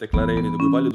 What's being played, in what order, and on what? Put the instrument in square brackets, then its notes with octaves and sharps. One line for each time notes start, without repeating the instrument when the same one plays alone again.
[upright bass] E3 [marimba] B3
[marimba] B3
C#4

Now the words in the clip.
deklareerida, kui palju